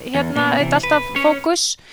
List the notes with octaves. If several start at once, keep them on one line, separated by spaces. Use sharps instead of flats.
E2
A#2 B3
C3 E3
B4
C#4 C#5